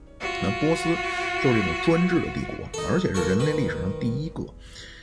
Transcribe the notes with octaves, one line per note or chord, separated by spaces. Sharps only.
F4 F#4
D#4 A4
C#2 A4 A#4 C#6
D#3 B4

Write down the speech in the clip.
那波斯就是这种专制的帝国，而且是人类历史上第一个。